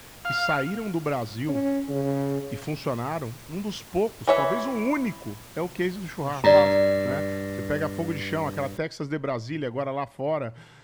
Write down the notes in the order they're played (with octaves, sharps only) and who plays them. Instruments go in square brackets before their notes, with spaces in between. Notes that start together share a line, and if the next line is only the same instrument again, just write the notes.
[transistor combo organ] F5
[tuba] C#4
C#3
[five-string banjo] E3 C#5 E5
[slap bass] G2 [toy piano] D5 A#5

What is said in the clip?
que saíram do Brasil e funcionaram, um dos poucos, talvez o único, é o case do churrasco. Churrasco. Né? Você pega fogo de chão, aquela Texas de Brasília, agora lá fora.